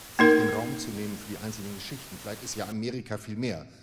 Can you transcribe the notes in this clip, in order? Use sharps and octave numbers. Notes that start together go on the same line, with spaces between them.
A#3 D#4 A#4